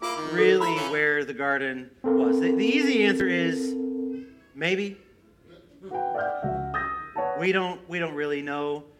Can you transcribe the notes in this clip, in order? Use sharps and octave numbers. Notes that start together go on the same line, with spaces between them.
A#3 E4 F4 D6
D#3
A4
E4 E5 A#5 B5
E3 F3 C#4
C4 A4 A#4
F#4 B4 G5
D5 E5 F#5 G5 F6 G6
C#2 F#4 E5
D#6 E6 G6 A6 A#6
B4 C#5 F#5 A5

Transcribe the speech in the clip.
really where the garden was? The, the easy answer is maybe. We don't, we don't really know